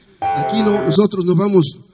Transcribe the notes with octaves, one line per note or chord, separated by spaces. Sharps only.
F2 G5
C3
F2
C3